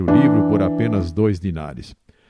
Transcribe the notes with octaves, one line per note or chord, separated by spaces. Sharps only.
E3 D4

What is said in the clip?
o livro por apenas dois dinares.